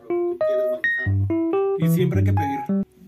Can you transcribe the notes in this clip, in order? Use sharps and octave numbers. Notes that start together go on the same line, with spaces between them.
F4
D#5
A#6
G2
E4
G4
E3
C#3
G2
G#5
G3